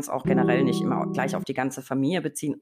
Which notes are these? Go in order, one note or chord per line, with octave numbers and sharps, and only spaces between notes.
E3 G3 F#4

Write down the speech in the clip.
es auch generell nicht immer gleich auf die ganze Familie beziehen.